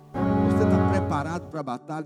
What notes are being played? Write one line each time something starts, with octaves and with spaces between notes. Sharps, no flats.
B1 F#2 A2 F#3 G#3 C#4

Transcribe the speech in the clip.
você está preparado para a batalha?